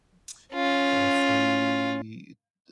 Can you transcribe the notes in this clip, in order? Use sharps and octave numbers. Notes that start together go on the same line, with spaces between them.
C#4 F4